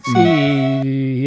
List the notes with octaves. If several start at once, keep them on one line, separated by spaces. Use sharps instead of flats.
C#6
F#5
E5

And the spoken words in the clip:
Sì, mm.